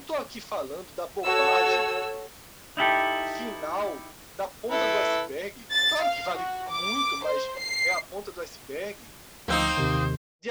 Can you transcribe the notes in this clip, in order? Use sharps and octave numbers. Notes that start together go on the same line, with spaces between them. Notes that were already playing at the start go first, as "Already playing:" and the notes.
F#4 A4 C#5 E6
D#4 E4 G4 A4
E4 A4 B4
A6
F5
F#4
D6
C5
C7
D2 F3 A#3 C4 D#4 C5 E6
D#2 C3 D#3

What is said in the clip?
estou aqui falando da bobagem final da ponta do iceberg, que claro que vale muito, mas é a ponta do iceberg, de